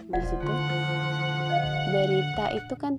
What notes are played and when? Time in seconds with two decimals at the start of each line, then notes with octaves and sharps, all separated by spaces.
0.13 E1 F3 F4 D5 F#5
0.42 D3 F4 F#5 C6
1.50 D#5 F5